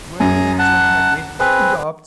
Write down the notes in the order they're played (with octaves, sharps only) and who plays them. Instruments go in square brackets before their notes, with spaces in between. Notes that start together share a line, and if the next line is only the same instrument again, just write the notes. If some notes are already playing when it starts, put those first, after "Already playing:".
[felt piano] F#2 [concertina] G#4 G#5 A#5
[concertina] F#5 A5
[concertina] C4 G#4 B4 [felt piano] B5